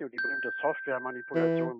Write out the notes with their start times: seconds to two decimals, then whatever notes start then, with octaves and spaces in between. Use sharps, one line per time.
0.18 G6
1.35 E3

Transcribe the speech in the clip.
nur die berühmte Software-Manipulation